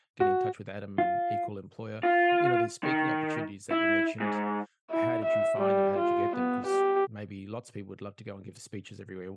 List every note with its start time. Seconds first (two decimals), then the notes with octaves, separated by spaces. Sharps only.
0.20 F#4
0.98 F4
2.03 F4
2.83 D#3
3.71 E4
4.20 G#2
4.91 E4
5.25 E5
5.58 G3
5.99 F4
6.36 B3
6.67 G4